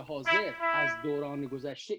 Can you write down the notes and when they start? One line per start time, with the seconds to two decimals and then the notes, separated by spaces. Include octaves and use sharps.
0.26 E4
0.60 E4